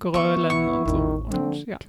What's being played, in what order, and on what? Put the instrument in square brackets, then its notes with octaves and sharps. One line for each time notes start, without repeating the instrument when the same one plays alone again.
[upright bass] D#3 [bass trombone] B3 [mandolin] E5 C#6
[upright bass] B1 [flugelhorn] E4 [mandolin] C#6
[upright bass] A1 E2 [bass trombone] D#3
[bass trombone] D3 [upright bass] F3 A#3 [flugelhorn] C4